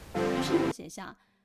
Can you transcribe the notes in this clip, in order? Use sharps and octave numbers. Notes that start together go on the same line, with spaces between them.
G2 D3 F3 C4 F4 A4
E4 G4